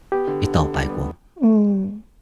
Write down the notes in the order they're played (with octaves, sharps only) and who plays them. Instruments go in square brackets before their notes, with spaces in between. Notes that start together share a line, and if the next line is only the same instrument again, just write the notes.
[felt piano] B3 [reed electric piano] G4
[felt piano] D3
D3
D3
G3
B3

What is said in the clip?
一道白光，嗯。